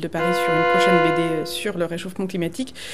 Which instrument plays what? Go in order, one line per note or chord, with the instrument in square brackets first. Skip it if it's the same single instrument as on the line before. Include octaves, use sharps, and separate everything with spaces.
[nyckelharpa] F4 B4